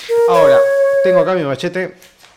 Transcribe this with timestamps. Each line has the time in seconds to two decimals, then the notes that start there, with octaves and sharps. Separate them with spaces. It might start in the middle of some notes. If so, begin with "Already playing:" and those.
0.09 A#4
0.34 C#5